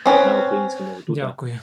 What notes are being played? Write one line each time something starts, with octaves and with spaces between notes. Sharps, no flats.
C4 C#4 B4